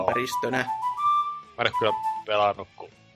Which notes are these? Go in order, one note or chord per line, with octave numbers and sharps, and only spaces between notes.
D6
B5
G5
A5
B5
D6
B5
A5
A5